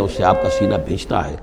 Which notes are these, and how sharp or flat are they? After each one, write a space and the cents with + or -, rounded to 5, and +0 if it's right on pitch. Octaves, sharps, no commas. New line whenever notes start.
C5 +40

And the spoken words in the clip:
اس سے آپ کا سینہ بھیجتا ہے۔